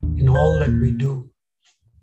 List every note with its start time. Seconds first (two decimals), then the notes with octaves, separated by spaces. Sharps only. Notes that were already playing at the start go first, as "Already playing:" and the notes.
0.03 A1 D#2 D4
0.34 C5 G6
0.67 A#2